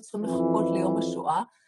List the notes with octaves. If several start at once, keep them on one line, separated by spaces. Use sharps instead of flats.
F2 E3